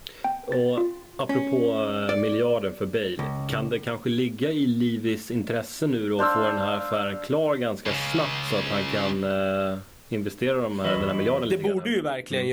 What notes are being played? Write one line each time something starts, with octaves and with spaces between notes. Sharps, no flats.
G5
A6
F4
C#4
D5
C#2
D4 C5 F5 E6
C#2 C#3
F#2 E3 F#4 B4 D#5